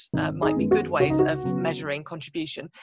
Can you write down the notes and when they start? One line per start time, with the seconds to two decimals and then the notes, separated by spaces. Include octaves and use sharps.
0.14 G#1 D#4
0.42 D#4 G#4
0.56 F#2 D#3 G#3 B3
0.71 F#4
1.00 C#2 F#4
1.10 D#4
1.19 F#4
1.43 C#3 F#3 B3